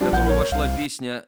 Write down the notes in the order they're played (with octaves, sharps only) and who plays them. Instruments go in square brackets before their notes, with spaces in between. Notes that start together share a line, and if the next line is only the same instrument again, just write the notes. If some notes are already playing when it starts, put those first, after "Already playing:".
[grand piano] F3 G3 D4
[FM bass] A#1 [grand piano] F#5 G6
[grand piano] A#4 C#5
[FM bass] C2 [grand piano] F5